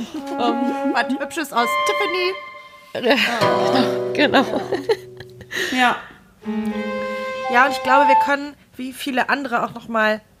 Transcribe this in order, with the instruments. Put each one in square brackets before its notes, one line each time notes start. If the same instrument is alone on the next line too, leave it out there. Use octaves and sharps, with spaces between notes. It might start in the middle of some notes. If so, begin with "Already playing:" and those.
[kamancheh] C#4
D5 C6
[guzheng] B2 G3 E4 C6
[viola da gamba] G#3 A3
C5
[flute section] G5
A5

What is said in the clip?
Ähm, Was Hübsches aus Tiffany. genau. Ja. Ja, und ich glaube, wir können, wie viele andere, auch noch mal